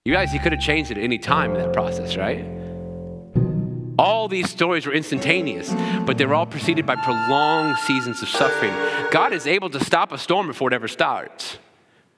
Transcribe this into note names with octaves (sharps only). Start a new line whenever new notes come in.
C#2 G5
F1 D6
B2 D#3 F3 F#3
C4 C#4 A4 C#5
F3 F#3 A3 A#3 C4
A#2
A2 C#3 D4
A5 F6
D3 G4 A#4 A#5 C#6 F#6 G#6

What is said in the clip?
You guys, he could have changed it at any time in that process, right? All these stories were instantaneous, but they were all preceded by prolonged seasons of suffering. God is able to stop a storm before it ever starts.